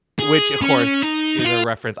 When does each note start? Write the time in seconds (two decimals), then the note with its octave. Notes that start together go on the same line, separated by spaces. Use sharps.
0.19 G#4
0.62 C#4
1.02 D#4
1.39 D#4
1.45 F4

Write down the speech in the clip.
which of course is a reference.